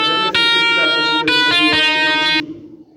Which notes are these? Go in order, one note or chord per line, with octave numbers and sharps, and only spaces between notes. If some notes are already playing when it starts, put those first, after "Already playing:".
Already playing: A4
A#4
B4
F4
D#4